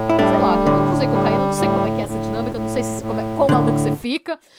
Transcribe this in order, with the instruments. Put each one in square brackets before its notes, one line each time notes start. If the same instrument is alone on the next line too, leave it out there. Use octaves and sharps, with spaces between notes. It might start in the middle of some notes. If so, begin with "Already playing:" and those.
Already playing: [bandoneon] A2
[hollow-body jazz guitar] E4
[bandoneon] G3 [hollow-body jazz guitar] A3 D4
[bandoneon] A2 [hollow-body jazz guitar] D3
[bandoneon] G3
A2
A2
A2
A2
[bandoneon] A2 [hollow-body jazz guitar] D3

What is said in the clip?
Sei lá, eu nunca usei cocaína, eu não sei como é que é essa dinâmica, eu não sei se, como é, quão maluco você fica,